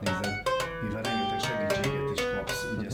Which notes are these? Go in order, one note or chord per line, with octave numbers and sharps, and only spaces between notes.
F#3
F#5
C5
E3
G4
D#3
G3
C#3
B3
B4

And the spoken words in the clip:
nézed, mivel rengeteg segítséget is kapsz, ugye uh-huh.